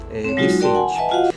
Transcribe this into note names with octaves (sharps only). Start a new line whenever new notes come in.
C4 C#5
F#3 G#3 D#4 F4 F#4
F#4 A#4 D5 G5 A5 C6
F#5 G#5
B4 D#5 E5 F#5 G#5 A5
F4 F#4 D#5 F5 F#5